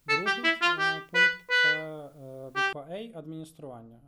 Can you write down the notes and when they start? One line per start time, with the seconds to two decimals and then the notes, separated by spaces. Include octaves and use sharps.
0.09 A4
0.26 G4
0.44 E4
0.62 F4
0.79 G4
1.15 B4
1.50 B4
2.56 G4